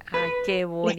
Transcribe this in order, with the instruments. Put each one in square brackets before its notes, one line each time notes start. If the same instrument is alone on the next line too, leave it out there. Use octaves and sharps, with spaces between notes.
[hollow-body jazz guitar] B4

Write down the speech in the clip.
Ay, qué bonito.